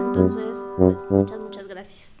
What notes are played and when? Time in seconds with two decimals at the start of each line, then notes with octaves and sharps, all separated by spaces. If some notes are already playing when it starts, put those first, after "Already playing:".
Already playing: G3 B3
0.16 F#2
0.79 F#2
1.11 G2